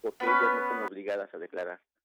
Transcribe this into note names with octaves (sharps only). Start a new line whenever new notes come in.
B3 C#4 B4